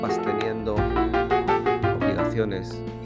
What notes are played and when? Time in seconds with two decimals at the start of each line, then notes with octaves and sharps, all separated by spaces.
0.09 F#4 G#4
0.18 A4
0.26 F#4 G#4
0.78 F4 G4
0.90 G4
0.96 E4 F#4
1.14 F4 G4
1.31 F#4 G#4
1.48 G4 A4
1.66 F#4 G#4
1.83 F4 G4
2.01 C#4 D#4
2.19 D4 E4